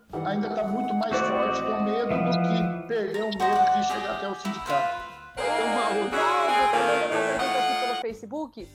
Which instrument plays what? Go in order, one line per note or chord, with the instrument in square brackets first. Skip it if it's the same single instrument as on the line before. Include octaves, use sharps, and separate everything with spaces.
[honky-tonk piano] D#3 E3 G3 [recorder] F#5
[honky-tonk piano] A3 E4 C5 [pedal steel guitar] C4 F#4 D5 [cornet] D#5
[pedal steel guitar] E3 F3 [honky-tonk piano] B4 E5
[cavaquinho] A#5
F#4 C5 D#5 A#5
D5 F#5
G4 G#4 D#5 G5
D#4 E4
F4 F#4 B4 C5
[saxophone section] A#3 C4 D4 F4 G#4 F#5
F#2 C#3 D4 E4 F#4 G#4
C4 G#4
A#2 D#3 E3 A3 A#3
A2 E3
A2 F4 D#5 F#5